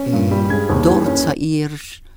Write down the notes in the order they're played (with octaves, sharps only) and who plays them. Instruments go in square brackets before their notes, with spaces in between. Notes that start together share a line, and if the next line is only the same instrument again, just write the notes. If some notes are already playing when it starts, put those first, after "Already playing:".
Already playing: [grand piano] C#4
G2
G3
G#3 G#6
D#2
E3
C#4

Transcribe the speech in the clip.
אה, דור צעיר